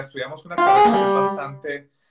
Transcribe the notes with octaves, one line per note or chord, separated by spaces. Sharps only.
F4
G4
G#4
A#3
G3